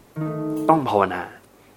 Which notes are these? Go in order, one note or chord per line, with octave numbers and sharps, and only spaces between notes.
D#3 A3 D#4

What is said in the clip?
ต้องภาวนา